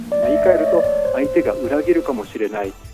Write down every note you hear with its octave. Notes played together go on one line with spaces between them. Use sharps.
D5
E5
E5
D#5
C#5
D5
C#5
C5